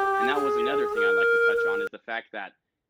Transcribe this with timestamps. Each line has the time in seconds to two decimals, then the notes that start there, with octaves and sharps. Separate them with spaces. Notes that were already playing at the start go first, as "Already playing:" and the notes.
Already playing: G4
0.34 G#4
0.96 A#4
1.57 A#4